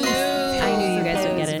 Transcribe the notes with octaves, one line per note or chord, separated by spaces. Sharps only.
F#3 F#4 D#5 F#5 C6
D#3
D#4 G4